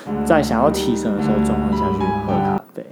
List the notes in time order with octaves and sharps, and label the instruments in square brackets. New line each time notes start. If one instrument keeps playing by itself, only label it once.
[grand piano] D2 D3 G#3
D#2 D#3 G3
D2 D3 G3
G#2 G3 B5
G#5
G2 D3 G3 G5